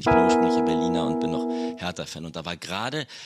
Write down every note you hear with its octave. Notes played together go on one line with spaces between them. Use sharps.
B3 E4 A#4 E5 G#5